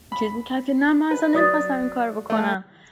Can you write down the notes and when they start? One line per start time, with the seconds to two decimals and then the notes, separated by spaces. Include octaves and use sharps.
0.12 B5
1.11 B4
1.34 F#3 D5 D#6 A6
2.30 A3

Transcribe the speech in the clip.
چیز می‌کرد که نه من اصلا نمی‌خواستم این کار بکنم.